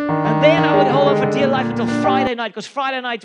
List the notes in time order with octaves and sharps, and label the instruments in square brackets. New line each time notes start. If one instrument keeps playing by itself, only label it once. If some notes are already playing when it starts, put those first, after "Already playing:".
Already playing: [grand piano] D4
D#3
D#3
D4
D#3
G#3 G4
D3
G#3
D3
A#2
A#2
A#2
D4
A#2 G4